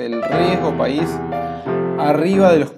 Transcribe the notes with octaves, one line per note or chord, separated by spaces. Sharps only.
D5
E5
E2 C3 E3 A3 D5 F5
E2 C3 E3
D5 F5
C2 C3 F3 A3
E5
E1 E2 D3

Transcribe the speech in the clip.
el riesgo país arriba de los